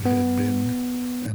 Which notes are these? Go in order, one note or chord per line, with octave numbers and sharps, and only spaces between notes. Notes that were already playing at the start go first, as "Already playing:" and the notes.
B3